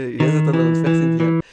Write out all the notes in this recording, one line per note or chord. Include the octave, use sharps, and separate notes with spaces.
D#3
E3
E3
E3